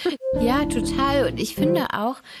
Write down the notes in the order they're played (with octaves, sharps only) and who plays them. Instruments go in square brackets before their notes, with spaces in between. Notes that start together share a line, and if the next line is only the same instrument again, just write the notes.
[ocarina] C5
[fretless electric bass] E1 C#2 D4
[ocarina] E4
[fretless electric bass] A#1
[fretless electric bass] D#3 F#3 G3 [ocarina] C5